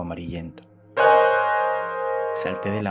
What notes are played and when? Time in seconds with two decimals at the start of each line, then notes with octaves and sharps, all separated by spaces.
0.97 A#4 C5 C#5 D#5 G#5 F#6